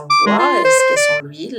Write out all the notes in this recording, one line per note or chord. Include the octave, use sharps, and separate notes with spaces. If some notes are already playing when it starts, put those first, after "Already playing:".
D6
G#3
F4
C5
C5
D5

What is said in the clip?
le bois? Est-ce qu'elle sent l'huile?